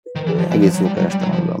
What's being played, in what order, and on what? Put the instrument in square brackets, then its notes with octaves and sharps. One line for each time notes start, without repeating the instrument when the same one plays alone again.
[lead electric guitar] D#3
E3
F3
E3
F3
F#3
G3
F#3
G3
F#3
F3